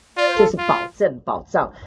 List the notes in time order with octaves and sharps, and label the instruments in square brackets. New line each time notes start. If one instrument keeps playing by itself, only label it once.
[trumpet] F4 [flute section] D5
[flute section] C5
A4
[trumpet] F4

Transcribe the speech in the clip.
就是保证、保障。